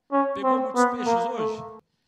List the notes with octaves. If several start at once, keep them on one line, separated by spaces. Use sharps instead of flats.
C#4
C4
B3
A#3
A3